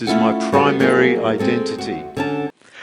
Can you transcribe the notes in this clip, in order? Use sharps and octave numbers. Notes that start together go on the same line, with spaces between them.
A3 C#4 E4 F4 A4 F#5
G3 B3 F#4 A4
F#3 A#3 D#4 F4 G#4
G#3 C4 A4
D2 F#4
D3 C#4 A5